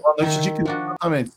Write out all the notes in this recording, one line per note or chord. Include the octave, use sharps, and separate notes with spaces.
D#3 E5
F3 D4 F#4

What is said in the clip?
Uma noite de crime, exatamente.